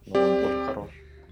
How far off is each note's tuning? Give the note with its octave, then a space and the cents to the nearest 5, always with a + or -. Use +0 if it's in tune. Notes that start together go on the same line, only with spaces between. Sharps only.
C4 +0 G4 +20 D5 +0